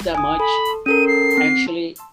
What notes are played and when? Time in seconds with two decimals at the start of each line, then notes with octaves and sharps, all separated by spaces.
0.15 G#5 D#6
0.40 A4 B5
0.86 C#4 A4 A#4 D#7
1.07 C7
1.37 C4